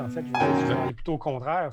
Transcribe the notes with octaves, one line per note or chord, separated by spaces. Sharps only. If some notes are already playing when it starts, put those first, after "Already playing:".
Already playing: B2 B3
G#5
F#2 D#3 F#3 A#3 C#4 G5